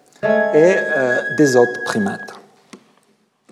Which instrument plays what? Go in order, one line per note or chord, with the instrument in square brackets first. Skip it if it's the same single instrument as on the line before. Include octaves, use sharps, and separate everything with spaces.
[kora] G#3 A3 C#4 [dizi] G#6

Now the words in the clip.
et euh, des autres primates.